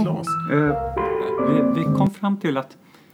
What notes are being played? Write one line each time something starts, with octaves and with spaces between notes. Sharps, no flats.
E3
E6
C2 A#4 F5
F#4 G4 A4 B5 C6
A#3 C4 D5 D6
D3 G#3 C4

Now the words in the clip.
glas. Eh, vi, vi kom fram till att